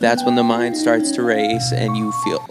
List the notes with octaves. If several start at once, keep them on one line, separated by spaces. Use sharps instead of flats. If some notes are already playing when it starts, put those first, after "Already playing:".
B3
G5
F4
D#4
C#4
F5
B2
C#6
A5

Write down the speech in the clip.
that's when the mind starts to race, and you feel